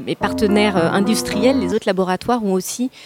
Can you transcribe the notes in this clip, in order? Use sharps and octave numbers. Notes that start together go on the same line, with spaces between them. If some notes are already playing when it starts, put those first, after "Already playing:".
F2
F4
F3
B3
F2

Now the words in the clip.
partenaires industriels, les autres laboratoires, ont aussi